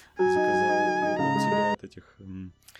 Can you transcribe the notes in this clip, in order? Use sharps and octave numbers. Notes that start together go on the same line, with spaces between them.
F#3 G#5
D#4
F#3
D#4
F#3
D#4
C#3 A#5
G#3
G#3